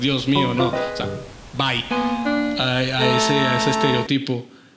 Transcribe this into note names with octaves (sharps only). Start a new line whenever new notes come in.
F#3 B5
F4 B4
C4 G#4 B4 D#5
G2
A#3 B3 G#5 C6
D4
A3 A4 A#5